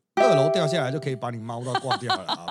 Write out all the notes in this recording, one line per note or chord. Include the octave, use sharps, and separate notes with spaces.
G4 E5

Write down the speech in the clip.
二楼掉下来就可以把你猫都挂掉了啊！